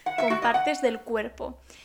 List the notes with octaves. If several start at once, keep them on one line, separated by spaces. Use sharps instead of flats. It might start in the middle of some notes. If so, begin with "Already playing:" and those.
F#5
E5
F#4
D#5
F#5